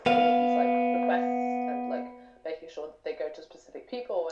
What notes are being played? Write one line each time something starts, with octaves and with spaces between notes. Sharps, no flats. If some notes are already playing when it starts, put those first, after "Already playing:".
B3 F5